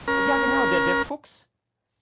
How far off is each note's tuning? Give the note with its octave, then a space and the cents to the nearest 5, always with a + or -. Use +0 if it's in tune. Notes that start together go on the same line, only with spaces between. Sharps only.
C#4 -5 A#4 +30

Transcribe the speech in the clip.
ja genau, der der Fuchs